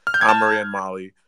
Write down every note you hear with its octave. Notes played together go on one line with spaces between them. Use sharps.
F6
G6
G#6
A5